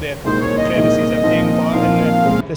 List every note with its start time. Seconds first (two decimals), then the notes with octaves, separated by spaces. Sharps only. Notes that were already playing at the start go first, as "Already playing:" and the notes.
0.24 C2 A#2 G#3 D#4 A#4 C5
0.41 C#5
0.57 D#5
0.74 C2 A#2 G#3 D#4 A#4
1.23 A#2 F3 C4 D#4 A#4
1.73 A#2 F3 C4 D#4 A#4 F5
2.23 A#2 G#3 C4